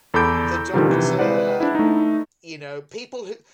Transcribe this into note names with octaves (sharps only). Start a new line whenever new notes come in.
E2 A4 B5 D6 G6 D7
A#2 D3 D#3 F3 G3
C3 E3
G#3 B4 C5 D5 F#5
D4 E4
A3 D#4